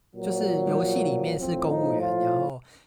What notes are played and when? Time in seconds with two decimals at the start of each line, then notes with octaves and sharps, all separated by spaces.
0.15 A#2 F3 F#3
1.38 A2 F3 C4
1.69 D#4
2.00 F4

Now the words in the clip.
就是游戏里面是公务员，嗯、然后